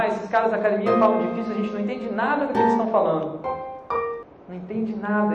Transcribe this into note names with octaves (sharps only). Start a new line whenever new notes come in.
A#3 F4 C5 D#6
G#3 A#3 G4 A5 A#5
C5 G5 C6
A#4 D6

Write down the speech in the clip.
Ah, esses caras da academia falam difícil, a gente não entende nada do que eles estão falando. Não entende nada.